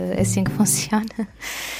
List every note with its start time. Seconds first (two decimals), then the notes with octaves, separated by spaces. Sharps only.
0.19 A2 F#3
0.45 B2 D3 G3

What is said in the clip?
é assim que funciona.